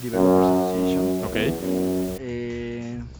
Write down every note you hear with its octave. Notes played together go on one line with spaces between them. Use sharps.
F#2
F#2
E2
F#2